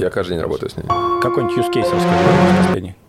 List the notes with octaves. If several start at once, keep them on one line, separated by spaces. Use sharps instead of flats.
F4 C#6
F3 F#3 C5
F#1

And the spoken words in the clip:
Я каждый день работаю с ними. Какой-нибудь use case расскажи вот из последних.